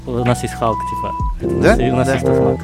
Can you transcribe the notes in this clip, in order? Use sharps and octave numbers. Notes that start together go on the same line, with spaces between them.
F#5
B5
C2 F4
F5
C3 A#4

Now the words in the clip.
У нас есть Халк, типа. Это у Да? у нас есть Татмак.